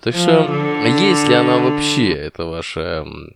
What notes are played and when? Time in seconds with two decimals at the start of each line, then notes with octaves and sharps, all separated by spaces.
0.12 F3
0.51 D3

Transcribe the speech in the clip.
Так что, а есть ли она вообще, это ваша